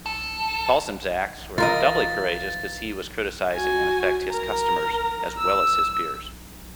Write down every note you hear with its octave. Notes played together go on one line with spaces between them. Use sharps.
A4
E3 F4 A#4 D#5 A6
F#4 G#5
A#4 A#5
E6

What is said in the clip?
Paulson's acts were doubly courageous because he was criticizing, in effect, his customers as well as his peers.